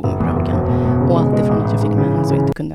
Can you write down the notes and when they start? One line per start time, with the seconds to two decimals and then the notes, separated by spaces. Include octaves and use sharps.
0.04 F#1
0.20 E2
0.37 F#1
0.53 E1
0.69 B2
0.85 B2
1.00 C#3
1.16 G#3
1.33 G#3
1.49 A1
1.65 A1
1.81 G#2
1.98 C#3
2.13 E3
2.30 C#3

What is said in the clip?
gånger på raken. Och allt ifrån att jag fick mens och inte kunde